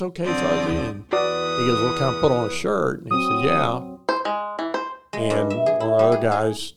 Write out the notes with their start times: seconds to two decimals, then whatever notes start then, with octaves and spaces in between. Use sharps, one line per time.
0.24 F#2 D3 C4 D5 D#6
1.13 E2 F#4 B4 D5 D#6
3.11 F#3 C4 D#6
4.09 C5
4.25 G#3
4.59 E3
4.74 C5
5.13 G#3
5.30 G2
5.50 E5
5.66 G#4
5.80 E4
5.99 G3
6.12 G#4
6.32 G#4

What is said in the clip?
okay, Fuzzy. And he goes, Well, can I put on a shirt? And he says, Yeah. And one of the other guys